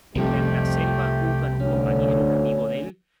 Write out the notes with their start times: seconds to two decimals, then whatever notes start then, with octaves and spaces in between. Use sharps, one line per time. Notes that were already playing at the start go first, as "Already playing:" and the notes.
0.15 C2 F2 C3 G3 A3 G4
1.60 D2 D3 C#4